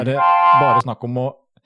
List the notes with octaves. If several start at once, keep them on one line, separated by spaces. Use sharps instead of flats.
F5 G5 A5 C6